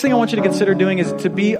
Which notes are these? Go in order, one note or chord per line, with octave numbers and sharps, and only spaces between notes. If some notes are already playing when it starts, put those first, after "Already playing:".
D3 C#4
F#3 A3 C#4 D4
D3 E4
G#3 C#4
F#3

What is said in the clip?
thing I want you to consider doing is to be